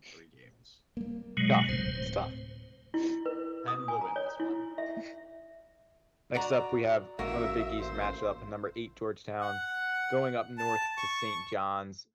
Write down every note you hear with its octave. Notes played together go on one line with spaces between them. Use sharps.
G3 A#3
B2 F#3 G#3
D1 A2 C3 C5
E4
B4
D#6
G#5
A#5
C#5
E4
E5
F#4 D5 A#5
A1 A#3 F#4 E5 F#5
C5
F#5
A5
C#6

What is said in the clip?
three games. Tough. It's tough. Penn will win this one. Next up, we have another Big East matchup. Number eight, Georgetown, going up north to St. John's.